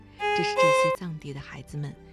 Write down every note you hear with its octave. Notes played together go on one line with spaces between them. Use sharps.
G#4
C5